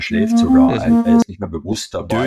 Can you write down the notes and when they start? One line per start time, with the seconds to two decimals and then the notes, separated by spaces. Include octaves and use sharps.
0.10 A3
0.28 A#3
0.47 C4
0.85 A#3
1.04 A#3